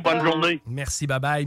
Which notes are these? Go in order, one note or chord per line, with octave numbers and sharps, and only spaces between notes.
C4
A#3
D#3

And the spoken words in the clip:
Bonne journée. Merci, bye bye.